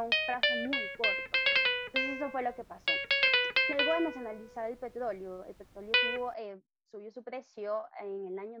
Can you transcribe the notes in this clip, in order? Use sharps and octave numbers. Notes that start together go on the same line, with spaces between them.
D#5
D5
C#5
C5
C5
C#5
C5
B4
C5
C#5
C#5
C5
B4
C5
B4
B4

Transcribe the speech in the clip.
a un plazo muy corto. Entonces eso fue lo que pasó. Luego de nacionalizar el petróleo, el petróleo tuvo, eh, subió su precio en el año